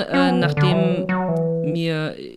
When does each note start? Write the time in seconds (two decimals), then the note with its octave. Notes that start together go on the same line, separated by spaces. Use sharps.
0.14 C#4
0.28 B3
0.42 D3
0.57 D3
0.71 E3
0.91 F#3
1.09 F#3
1.28 E3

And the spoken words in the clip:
äh, nachdem mir